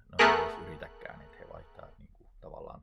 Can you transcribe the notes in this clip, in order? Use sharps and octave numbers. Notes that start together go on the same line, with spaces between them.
A3 B3 G#4 A#4 F#6